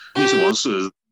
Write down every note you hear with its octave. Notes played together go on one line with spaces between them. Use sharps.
G4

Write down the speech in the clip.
那些王室